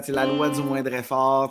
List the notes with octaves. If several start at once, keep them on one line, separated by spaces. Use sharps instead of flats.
C4 D4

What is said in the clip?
Tu la loi du moindre effort.